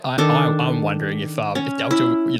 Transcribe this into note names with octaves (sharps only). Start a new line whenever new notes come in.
D#3 D4 A4
C#4
E4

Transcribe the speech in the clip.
I, I, I'm wondering if um, if Delta, you